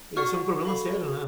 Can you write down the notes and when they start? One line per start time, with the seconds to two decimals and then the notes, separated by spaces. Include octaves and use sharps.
0.16 F#4 D5 F#5 C#6 F6
0.65 A4 F5 B5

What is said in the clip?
Esse é um problema sério, né?